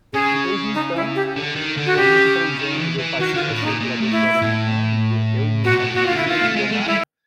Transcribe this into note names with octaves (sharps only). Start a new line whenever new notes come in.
C#3 G#4
D#4
E4
G4
D3
D#3
D3
F#4
C#3 G4
D#3
F3
E3
E3
D#3 F#4
D3 F4
A2
D4
A#2 D#4
A#2
A2
E4
A2
A#2 F#4
A2
A#2 F#4
D3 F4
E4
D#3 F4
A3
G#3
A3
G#3
G3 E4